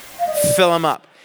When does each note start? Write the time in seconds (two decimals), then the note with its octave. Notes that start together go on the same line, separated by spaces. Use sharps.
0.19 F5
0.27 D#5
0.35 D5